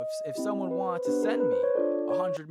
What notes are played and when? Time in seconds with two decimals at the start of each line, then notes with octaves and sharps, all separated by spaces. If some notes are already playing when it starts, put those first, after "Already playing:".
Already playing: D#5
0.35 C4 E4 G4
0.71 B4
0.88 C5
1.05 B3 D4 G4 B4
1.23 A#4
1.40 B4
1.52 C5
1.63 C#5
1.75 D4 F4 A4 D5
2.10 C#5